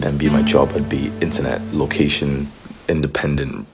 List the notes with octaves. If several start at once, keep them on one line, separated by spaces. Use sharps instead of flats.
G2 A3